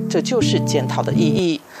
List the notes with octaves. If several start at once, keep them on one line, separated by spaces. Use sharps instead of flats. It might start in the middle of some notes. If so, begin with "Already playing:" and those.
Already playing: D3 F#3 A3
B2 A3 D4
D3 A3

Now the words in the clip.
这就是检讨的意义。